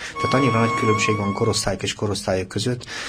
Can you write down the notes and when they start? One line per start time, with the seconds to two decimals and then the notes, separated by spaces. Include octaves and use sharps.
0.15 C3 D#3 A#3 C#6